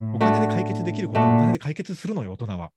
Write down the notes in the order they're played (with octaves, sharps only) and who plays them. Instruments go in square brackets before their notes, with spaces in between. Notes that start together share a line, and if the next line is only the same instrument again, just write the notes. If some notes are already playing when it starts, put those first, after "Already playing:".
Already playing: [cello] A2
[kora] A3 D4 F#4
[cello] A#2 [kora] A3 D4 F#4